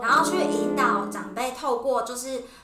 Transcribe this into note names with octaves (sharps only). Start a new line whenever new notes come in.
F3 G3 G#3 D4 D#4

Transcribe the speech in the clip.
然后去引导长辈透过就是